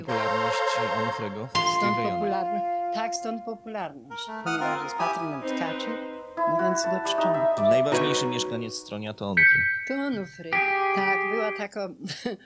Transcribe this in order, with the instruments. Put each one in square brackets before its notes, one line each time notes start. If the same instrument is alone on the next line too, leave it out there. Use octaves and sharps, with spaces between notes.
[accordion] A4 C5 C#5 F5 A#5 C6
[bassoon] F4 [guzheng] C6
[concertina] A#4
A3
F#5 D#6 F6
C4 F4 A#4
A#4
E4 G4 G#5 D#6
[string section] C4 B4 C5 [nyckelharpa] D#4
[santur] E4
F#4
A5
G3
D#4
E5
D5
[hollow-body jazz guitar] D#4 F#4 B4 C#5
[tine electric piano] G6 B6 C#7
[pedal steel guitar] G4 G#4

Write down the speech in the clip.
popularność Onufrego w Stąd tych popularność. Tak, stąd popularność. Ponieważ jest patronem tkaczy, no więc go czczą. Najważniejszy mieszkaniec Stronia to Onufry. To Onufry. Tak, była taka...